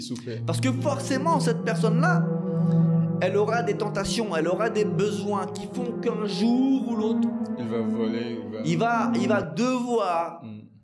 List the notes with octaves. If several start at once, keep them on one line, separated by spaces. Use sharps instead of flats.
A#2
F3 G3
E3 F#3
A#2
D#3 F3
F3 G3
A2
F#3 G#3
F3 G3
F#3 G#3
A2 G#3 A#3
A3 B3
A#3 C4
A#2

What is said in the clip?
Souffert. Parce que forcément, cette personne-là, elle aura des tentations, elle aura des besoins qui font qu'un jour ou l'autre, Il va voler, il va... il va, il va devoir Hmm.